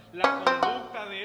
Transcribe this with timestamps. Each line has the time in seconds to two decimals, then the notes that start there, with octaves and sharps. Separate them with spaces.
0.24 C#4
0.47 C4
0.63 F#4